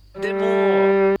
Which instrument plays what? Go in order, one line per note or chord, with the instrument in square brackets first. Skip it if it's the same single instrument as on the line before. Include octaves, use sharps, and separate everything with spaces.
[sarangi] G3